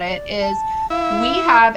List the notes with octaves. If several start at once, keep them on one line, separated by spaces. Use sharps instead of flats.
D5
A5
E4 F5
F5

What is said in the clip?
it is we have